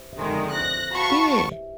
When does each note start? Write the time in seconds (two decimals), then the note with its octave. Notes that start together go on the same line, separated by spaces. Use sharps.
0.18 F2 D3 D#3 G#3
0.52 F#6 A#6
0.92 F#4 F5 A5 B5 C#6